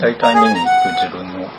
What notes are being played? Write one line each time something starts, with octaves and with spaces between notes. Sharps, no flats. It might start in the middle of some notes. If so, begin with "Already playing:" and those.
A#5
G#4
G#5
A#5
F#5